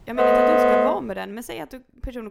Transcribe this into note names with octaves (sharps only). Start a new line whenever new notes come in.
A3 B3 C5 D#5